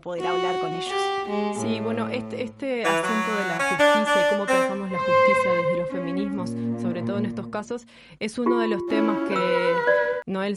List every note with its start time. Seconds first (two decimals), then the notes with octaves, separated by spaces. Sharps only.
0.20 F#4
0.88 G4
1.30 G#3
1.60 A2
2.85 E3
3.04 F#3
3.60 C#4
3.80 D4
4.07 D4
4.49 C4
4.94 C5
5.91 C#4
6.36 A#2
8.46 F4 G4
8.89 C#4 E4
9.32 B4 C#5 E6
9.87 D5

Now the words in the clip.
poder hablar con ellos. Sí, bueno, este, este asunto de la justicia y cómo pensamos la justicia desde los feminismos, sobre todo en estos casos, es uno de los temas que Noel